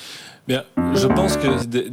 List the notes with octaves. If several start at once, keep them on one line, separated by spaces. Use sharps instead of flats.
F2
G3
D2
D4
F#1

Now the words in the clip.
Bien, je pense que